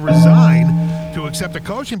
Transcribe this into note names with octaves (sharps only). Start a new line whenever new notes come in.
E3 D4 D#5